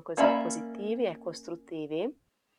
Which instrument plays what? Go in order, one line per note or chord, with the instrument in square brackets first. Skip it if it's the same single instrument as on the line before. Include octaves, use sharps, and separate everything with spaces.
[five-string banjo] A#3 C#4 D5 E5 B5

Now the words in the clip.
così, positivi e costruttivi